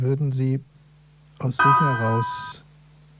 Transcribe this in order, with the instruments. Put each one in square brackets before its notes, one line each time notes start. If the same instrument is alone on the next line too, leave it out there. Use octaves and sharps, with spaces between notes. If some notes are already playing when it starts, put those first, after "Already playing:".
[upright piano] B5 D#6 G6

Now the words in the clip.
würden sie aus sich heraus